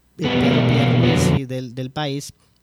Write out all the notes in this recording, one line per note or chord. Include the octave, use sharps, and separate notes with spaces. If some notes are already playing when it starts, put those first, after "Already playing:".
E2 B2 G3 B3
A#3
A3
A3
A#3
F2 D3 F#3 B3